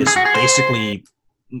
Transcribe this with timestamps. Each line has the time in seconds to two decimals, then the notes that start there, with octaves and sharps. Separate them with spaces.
0.07 G#4
0.16 F#4
0.25 G#4
0.34 C5